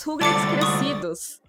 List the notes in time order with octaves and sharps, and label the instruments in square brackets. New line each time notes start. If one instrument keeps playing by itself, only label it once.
[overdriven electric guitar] C2 D3 [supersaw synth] D5 A6 [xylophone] A5 D6 C#7
[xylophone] C#6 D#6